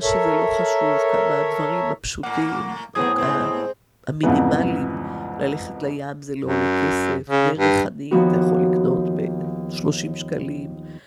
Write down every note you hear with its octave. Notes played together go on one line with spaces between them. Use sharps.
A4 A#4 C#5 E5
A2 A#3 F#5
A2 F#3 B3 C4 G#4 D#6 G#6
G#3 C4
C2 F2 G#2 C#3 E3 B3
F#2
C#3
G2
D#2 F3 B3 F#4